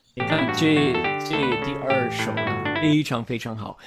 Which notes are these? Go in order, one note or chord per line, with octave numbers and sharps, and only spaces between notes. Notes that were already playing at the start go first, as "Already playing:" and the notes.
A1 G4
D4
E4
G2 F#4
E2 F#4
A4
D3 G4
D2 A4
B4
A4
C#3
A1 G4
A2
E4
G1 F#4
D4
E4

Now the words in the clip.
你看这这第二首呢，非常非常好。